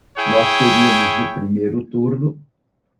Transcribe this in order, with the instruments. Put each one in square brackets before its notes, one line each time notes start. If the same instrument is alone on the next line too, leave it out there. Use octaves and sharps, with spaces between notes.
[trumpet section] E4 G#4 C#5 G5